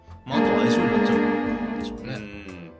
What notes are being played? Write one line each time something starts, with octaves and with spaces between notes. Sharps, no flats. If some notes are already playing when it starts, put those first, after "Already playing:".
G#3 A#3 B3 D4 G#4